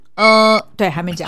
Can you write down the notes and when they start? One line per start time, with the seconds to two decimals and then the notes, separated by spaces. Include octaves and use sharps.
0.19 C#7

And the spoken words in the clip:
呃，对，还没讲。